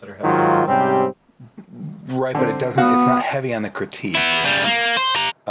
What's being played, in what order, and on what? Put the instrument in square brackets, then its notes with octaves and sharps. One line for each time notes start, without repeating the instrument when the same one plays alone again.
[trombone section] G#2 D#3 F#3 F4
G#2 C3 G3 C4 C#4 G4
[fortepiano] D3 C4
[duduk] B3 [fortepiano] F#4 F5 F#5
[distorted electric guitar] B3 E4
C#3 G3
A#3
C5
G4 A#5